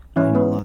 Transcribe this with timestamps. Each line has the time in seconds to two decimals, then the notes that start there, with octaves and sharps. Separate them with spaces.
0.16 E3 C#4 E4
0.35 B3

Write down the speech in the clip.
rahimahullah